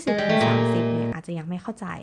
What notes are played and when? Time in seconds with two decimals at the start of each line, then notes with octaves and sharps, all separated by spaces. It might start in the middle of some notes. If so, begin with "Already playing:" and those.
0.07 G#3
0.18 G3
0.29 A3
0.41 A#2